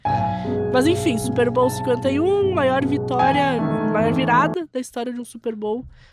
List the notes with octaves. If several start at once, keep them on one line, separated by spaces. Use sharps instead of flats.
B1 G#5
B2 G#3
B1
B2 G#3
B1 A5
B2 G#3
B1
B2 G#3
E2 G#5
D#3 A3
E2
A3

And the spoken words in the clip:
É. Mas enfim, Super Bowl 51, maior vitória, maior virada da história de um Super Bowl